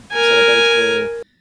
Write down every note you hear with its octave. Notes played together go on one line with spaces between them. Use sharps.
A#4 G#5